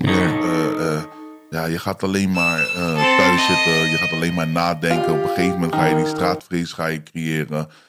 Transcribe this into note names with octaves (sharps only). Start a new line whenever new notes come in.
D#4 A4 C#5
E6
C4 A4
D#5
F4 G4
D#3 A#4